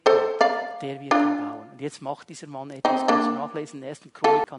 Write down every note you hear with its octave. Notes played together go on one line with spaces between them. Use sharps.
A4 C5
D5 F5
D4 F4
C4 D#4
A#3 D4
F4 A4